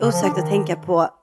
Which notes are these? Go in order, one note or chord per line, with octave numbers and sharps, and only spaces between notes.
C#3
F3
D4
D#3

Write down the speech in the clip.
osökt att tänka på,